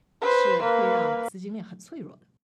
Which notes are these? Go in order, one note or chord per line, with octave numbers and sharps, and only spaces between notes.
B4 C5
A#3 B4